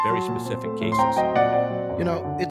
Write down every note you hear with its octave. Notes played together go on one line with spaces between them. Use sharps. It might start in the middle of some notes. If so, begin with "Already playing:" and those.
Already playing: A5 C6
F#3
A#2
C4
A3
A2
C6
C4 G5 A#5
F#3 D#5 G5
A#2 D5 F#5
C4 D5
F#3
F#2
F#3
D3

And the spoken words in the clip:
very specific cases. You know, it